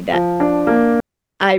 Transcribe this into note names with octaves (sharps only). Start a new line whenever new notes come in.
F3
D4
A#3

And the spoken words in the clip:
that I